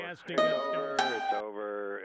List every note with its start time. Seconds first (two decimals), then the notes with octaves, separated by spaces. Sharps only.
0.38 D#5
0.99 G5